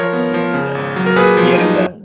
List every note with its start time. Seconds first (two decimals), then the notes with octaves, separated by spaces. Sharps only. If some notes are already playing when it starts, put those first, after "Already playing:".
Already playing: F3 A#4 C#5
0.13 B3
0.34 F3
0.54 C#3
0.75 G#1
0.96 F#3
1.06 A#4
1.16 A#2 G#4 B4
1.37 F3
1.58 D#4